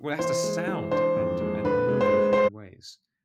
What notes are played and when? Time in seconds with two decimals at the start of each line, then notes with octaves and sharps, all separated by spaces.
0.19 E3 C5
0.44 G#3
0.67 E3
0.92 D4 C5
1.16 F2
1.41 G#3
1.64 D3 B4
1.89 G#3
2.01 C5
2.14 G#3
2.33 C5